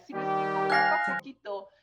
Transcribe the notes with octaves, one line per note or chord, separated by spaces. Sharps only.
D#3 G3 G4
F5 G#5 F#6 A#6